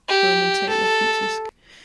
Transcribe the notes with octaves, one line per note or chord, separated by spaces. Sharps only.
G4
A4